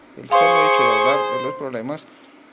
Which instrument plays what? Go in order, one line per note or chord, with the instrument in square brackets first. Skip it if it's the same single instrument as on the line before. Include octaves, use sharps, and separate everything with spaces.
[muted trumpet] G#4 [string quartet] C5 [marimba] F5 C6 [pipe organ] C#6